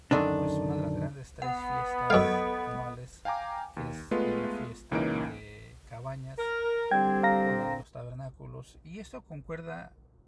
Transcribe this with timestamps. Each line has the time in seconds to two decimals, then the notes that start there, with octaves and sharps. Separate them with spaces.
0.11 F#2 A2 D3 D#3 D4
1.42 B3 F#5
2.10 F#2 A4 D#5 F5
3.25 F5 G5 G#5 A#5 D6
3.77 D#2
4.11 G#3 A3 B3 F4 B4
4.92 C#2 E3 A#3 C#4 D#4 D7
6.38 A#4
6.91 D3 G3 C4 G5 G#6
7.23 F5 A#5 A#6